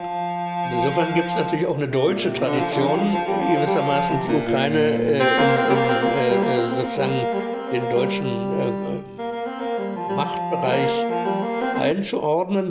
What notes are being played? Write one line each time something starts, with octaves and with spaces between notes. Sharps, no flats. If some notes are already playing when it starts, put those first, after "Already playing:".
Already playing: F3
C3
A#2
C3
F3
D3
F3
D3
F3
G3
F3
F3
G3
F3
F3
G3
F3
C3
A#2
A#2
C4
A#3
C4
G3
A#3
C4
A#3
A#3
G3
A#3
C4
C4
A#3
G3
A#3
G3
A#3
C4
A#3
A#3
G3
G3
A#3
A#3
C4
A#3
G3
F3
G3
F3
G3
A#3
A#3
A#3
F3
G3
A#3
C4
C4